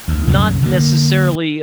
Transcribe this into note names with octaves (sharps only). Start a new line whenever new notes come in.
D2
C2 F#2 A#2 C#3
D3 A#3